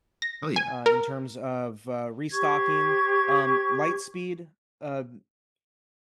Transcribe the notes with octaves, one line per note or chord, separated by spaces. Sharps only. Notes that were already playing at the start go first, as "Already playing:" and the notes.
A#6
G#5
A#4
G4 C5 C#6 G#6